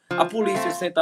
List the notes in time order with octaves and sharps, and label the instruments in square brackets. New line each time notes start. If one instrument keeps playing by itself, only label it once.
[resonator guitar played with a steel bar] F3
[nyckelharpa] F4
[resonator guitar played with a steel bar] A3 C4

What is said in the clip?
a polícia senta